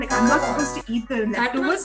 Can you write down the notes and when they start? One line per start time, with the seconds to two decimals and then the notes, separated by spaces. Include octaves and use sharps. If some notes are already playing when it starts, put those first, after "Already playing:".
0.10 B2 B3 G#5
0.27 G#5
0.43 F5
0.59 G#5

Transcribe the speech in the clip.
Like Oh, I'm not on. supposed to eat the That will, leftovers.